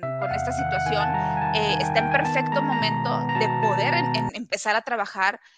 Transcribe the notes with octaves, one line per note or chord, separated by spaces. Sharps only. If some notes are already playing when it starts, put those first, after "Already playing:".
C3 E5
F5
E2 F#5
D#3 F#5
F#5
D#3 G#5
A5
G3 A#5
G#5
D#3 A5
D#3 G#5
G5
D#3 G5
G#5
B3 A5
G#3 A#5
A#5
B2
B3
A#5
B2 A5
B2 A5
B3 A#5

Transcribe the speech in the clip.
esta situación, eh, está en perfecto momento de poder empezar a trabajar